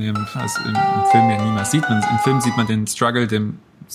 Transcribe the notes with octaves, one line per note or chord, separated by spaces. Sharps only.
E6
A#5
F6
G4
C5
D5
B3
F#5
G#4
D6
B5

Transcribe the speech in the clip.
im, also im, Film ja niemals sieht. Man, Im Film sieht man den Struggle, den